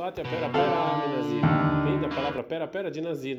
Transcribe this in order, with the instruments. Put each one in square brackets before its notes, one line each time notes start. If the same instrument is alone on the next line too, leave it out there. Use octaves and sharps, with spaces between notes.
[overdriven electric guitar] B2
[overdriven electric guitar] D3 [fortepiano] A4 F5
[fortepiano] D#2
[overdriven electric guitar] A#3 B4